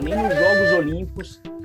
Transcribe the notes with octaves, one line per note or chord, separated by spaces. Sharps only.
D#5
G#5
G5
C#5
D5